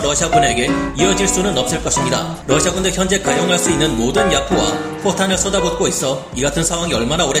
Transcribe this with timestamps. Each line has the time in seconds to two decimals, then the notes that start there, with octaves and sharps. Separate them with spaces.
0.33 F#4 F5
0.67 D3 E3 G3 C#4
0.99 A#3 B3 D4
1.97 E3 D5 B5
2.50 D4 F#4 G#4
3.25 C#3 B3
3.66 A2
4.17 G4 C#5 F5
4.51 G2 D#3
5.58 B4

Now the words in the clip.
러시아군에게 이어질 수는 없을 것입니다. 러시아군도 현재 가용할 수 있는 모든 야포와 포탄을 쏟아붓고 있어 이 같은 상황이 얼마나 오래